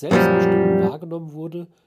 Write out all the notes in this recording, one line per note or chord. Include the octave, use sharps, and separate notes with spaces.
F#2 A#2 E3 F3 G3